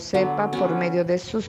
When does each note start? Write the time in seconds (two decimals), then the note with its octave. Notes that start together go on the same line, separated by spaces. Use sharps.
0.14 D3 F#3 B3
0.53 D3 F#3 B3 C#4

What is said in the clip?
sepa por medio de sus